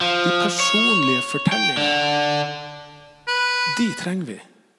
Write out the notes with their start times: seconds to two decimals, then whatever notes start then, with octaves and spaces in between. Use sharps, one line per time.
0.01 F3
0.60 C#5
1.52 G5
1.77 D3
3.28 B4